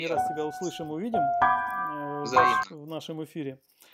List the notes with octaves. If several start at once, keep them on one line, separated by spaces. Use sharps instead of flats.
F#5
F5
F#5 B5 D6 G6 G#6
F#5 C6 C#6 D#6 G6